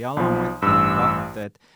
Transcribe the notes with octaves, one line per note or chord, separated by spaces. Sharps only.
B1 F3
A1 G2 E6